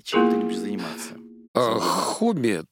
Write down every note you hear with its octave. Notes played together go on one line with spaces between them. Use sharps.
A#3 B3 E4 F4 G#4 A#4